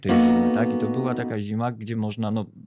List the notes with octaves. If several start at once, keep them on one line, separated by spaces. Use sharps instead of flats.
A#3 B3 C#4 D#4 F#4 A4